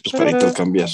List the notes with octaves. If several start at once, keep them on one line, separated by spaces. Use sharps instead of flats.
C4
E4
D4
B3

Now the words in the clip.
pues para intercambiar.